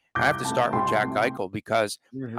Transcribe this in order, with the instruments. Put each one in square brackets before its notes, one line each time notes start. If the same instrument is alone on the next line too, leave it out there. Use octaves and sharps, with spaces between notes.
[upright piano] C2 D6 G6
C3 A3 A5
C2 G5 C6
C3 A3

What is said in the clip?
I have to start with Jack Eichel because mm-hmm.